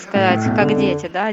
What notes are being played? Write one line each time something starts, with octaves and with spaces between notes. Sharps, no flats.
A2
A2
B1
D3
F2